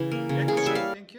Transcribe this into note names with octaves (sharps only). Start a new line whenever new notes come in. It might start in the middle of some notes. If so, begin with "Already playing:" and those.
Already playing: C#3 E3
A#3
C#3
C#3 G#4
C#5
G3 E5
F5